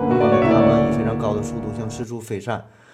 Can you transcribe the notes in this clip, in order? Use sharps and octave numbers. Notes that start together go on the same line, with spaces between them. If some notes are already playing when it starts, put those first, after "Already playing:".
Already playing: F#2 D3 A#3 B4
F#4
D5
C#5
D2 C#3 E3 A#3 E5
D5
C#5
D5